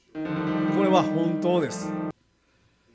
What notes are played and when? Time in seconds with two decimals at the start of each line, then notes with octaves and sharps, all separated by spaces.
0.15 D#3
0.25 D3 F3
0.36 D#3 G3
0.47 D#3 G3
0.57 D#3
0.68 D#3 G3
0.78 D#3 G3
1.42 A3
1.56 G3
1.69 F3
1.81 D#3 G3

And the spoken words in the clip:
これは本当です。